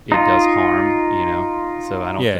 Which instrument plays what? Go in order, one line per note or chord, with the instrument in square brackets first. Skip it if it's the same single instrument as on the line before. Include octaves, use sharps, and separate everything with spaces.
[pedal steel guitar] D#4 F4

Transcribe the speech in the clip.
it does harm, you know. So I don't Yeah,